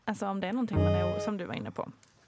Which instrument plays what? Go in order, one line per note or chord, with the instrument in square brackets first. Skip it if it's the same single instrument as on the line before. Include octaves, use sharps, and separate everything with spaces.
[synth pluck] F#2 D#3 [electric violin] G#4 D#5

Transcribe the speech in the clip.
Alltså om det är någonting man är, som du var inne på.